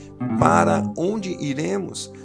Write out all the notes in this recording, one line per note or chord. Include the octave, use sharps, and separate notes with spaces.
B2
A2
B2
G#2